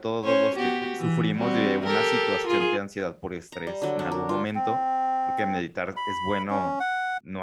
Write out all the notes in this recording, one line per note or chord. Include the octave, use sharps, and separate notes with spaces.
C#4 C5 C#5
B3 F#4 G4
E3
G3 C4 F#4
G4 A4 A#4
F4 G#4
A#5
G3
D3 F#3
D4
A#4
F4
C4
B5
C#4
F#5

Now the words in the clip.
todos los que sufrimos de una situación de ansiedad por estrés en algún momento. Creo que meditar es bueno, no